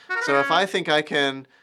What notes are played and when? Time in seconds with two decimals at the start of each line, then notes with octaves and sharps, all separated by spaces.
0.10 F#4
0.16 A#4
0.22 B4
0.27 D#4
0.33 C#4